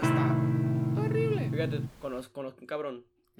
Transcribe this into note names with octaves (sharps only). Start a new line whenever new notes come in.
A2 C3 D#3 E4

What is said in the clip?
está horrible. Fíjate, conozco, conozco un cabrón.